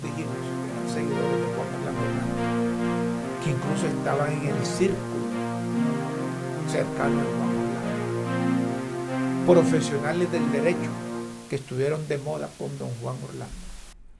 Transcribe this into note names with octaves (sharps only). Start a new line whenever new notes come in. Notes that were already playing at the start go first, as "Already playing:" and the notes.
Already playing: A#2 F3
C3 F3
A#2 F3
A#2 F3 A#4
C3 F3
A#2 F3 C4
A#2 F3 A#3
A#2 F3 A#3
C3 F3
C3 D#3 G3
C3 D#3 G#3
A#2 F3 G#3
A#2 F3
A#2 F3 A#3
C3 D#3 A#3
C3 F3
C3 D#3
A#2 F3 A#3
A#2 F3
A#2 F3 G#3
A#2 F3 C4
C3 F3
C3 F3 C4
A#2 F3 C4
A#2 F3
C3 D#3 A#3
A#2 F3